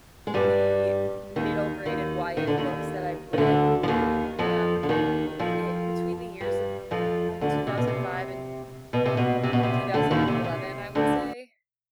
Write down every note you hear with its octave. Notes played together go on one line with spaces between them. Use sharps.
G#3
G2 G3
D#2 D#3
D#2 D#3
D#3
D3
D#2 D#3
D#3
D2 D3
F3
D#2 D#3
F2 F3
D3
D#2 D#3
F2 F3
G2 G3
F2 F3
D2 D3
C3
B2
C3
B2
C3
B2
C3
B2
C3
D2 D3
D#2 D#3
C3
C3
D2 D3